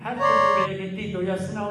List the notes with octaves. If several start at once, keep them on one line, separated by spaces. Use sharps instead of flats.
C#5 D5 A#5 C6